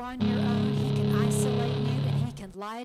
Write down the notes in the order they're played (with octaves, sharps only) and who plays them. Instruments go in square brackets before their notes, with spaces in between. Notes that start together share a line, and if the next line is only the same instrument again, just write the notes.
[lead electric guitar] C#2 G#2 [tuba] G#3